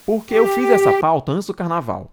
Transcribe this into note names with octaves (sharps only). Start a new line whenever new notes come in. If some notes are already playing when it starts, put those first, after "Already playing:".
G4